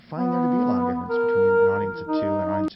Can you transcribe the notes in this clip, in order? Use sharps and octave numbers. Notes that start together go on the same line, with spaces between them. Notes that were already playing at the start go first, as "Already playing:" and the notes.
B3
A#4
D#4